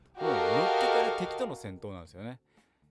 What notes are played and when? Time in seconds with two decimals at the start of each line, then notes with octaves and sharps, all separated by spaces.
0.18 F#4 G4 A4 A#4 D#5 F5